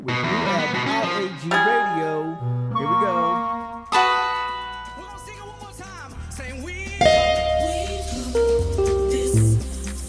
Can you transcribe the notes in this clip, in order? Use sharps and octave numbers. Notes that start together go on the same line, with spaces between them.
B2
E2
G3
B3
B2
C#4
F3
G3 G#3 G#4
B2
A#3 C#6
F#4 B4 A5 D#6
D#5 F5
A#4
F2
G4
A2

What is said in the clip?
week. New ad to IAG Radio. Here we go. We're gonna sing it one more time. Saying we've come. We've come this